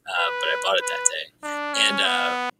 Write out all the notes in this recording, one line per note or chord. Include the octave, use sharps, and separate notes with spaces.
B4
B4
D4
C#4
B3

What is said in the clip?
Uh, but I bought it that day, and uh,